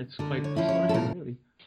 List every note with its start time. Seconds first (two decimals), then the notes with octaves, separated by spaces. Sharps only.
0.19 D3 A#4
0.44 C#5
0.56 F3 C#4 E4
0.69 C#5
0.89 A4
0.94 A#2 A#4